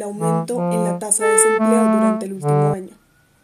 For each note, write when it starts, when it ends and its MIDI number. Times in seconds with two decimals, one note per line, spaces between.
0.17 0.41 52
0.53 0.95 53
1.20 1.57 69
1.60 2.19 57
2.38 2.72 50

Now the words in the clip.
aumento en la tasa de desempleo durante el último año.